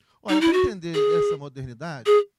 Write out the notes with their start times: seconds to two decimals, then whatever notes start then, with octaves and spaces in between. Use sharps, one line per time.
0.29 D#4
0.41 E4
0.53 F#4
0.94 G#4
2.06 G#4